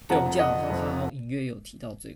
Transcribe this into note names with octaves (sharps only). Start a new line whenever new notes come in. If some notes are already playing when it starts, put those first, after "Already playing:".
F1 F2 F3 F#5 A#5
D#5 F#5
F1 F2 F3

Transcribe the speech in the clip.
对，我记得好像他好像隐约有提到这个。